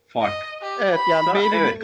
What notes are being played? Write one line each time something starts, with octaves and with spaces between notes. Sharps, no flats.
D#5
G4
B5
B5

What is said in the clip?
fark. Evet yani Sa- baby evet,